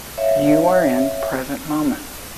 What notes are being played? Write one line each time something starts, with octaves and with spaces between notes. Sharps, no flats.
C#5 E5 F5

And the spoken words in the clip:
you are in present moment.